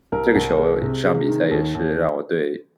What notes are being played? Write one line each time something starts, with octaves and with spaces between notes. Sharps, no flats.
C2 A#4
C2
G#3
C3
G#3
D#3
D#2
D#2